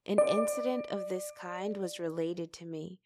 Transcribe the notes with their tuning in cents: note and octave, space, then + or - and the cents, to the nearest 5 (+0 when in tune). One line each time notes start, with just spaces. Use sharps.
D5 +25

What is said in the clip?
An incident of this kind was related to me.